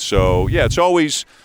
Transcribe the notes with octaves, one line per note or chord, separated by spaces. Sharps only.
E1 A1 G#2 C3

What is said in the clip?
So yeah, it's always